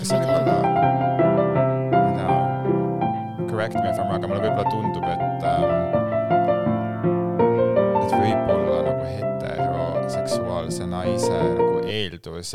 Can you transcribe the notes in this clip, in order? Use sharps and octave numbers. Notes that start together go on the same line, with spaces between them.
C3 E5
E5
E3 G3 F5
G5
F5
C3 G5
F5
E3 G3 E5
D5
C3 E5
E3 G3 F5
C3 G5
E3 G3
A2 G5
F3
A2 F5
E5
F5
F3
D5
E5
C3 F5
A5
F3 A5
G5
C3 F5
F5
F3
D5
E5
A2 D5
E5
F3 F5
D5
A2
F3
A#2 A#4
C5
G3 D5
A5
A#2 G5
E5
G3 D5
C5
C3 E5
G3 E5
C3 F5
E5
G3 D5
E5
A#2 D5
F3
A#2 C5
A#4
F3 A#4
A#4